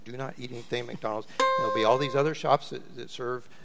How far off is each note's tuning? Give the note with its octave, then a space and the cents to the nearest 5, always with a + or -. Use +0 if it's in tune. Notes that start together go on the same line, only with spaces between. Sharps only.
C5 +10